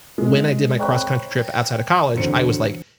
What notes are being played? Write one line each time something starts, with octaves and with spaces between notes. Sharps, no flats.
G#3
C5 C#5 G5 A#5 B5 F#6
E2 D3 F#3 C5 C#7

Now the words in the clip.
when I did my cross country trip outside of college, I was like,